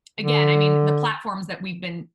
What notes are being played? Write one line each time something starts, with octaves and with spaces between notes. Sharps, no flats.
D3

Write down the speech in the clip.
Again, I mean, the platforms that we've been